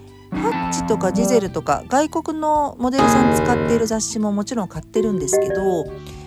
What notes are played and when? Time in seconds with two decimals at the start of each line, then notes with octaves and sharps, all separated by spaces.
0.32 F#3 C#4 D#4
0.52 F3 C4 A5
1.11 G3
2.99 F#1 D#2 G#4
4.95 F#4
5.33 G4 D#5 F#5
5.50 D5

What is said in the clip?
ファッチとかジゼルとか外国のモデルさん使っている雑誌ももちろん買ってるんですけど、